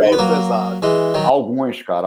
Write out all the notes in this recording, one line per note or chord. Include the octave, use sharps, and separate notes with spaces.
B3
F#3 A#3
E3 G#3
D#3 F#3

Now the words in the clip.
meio pesado. Alguns, cara.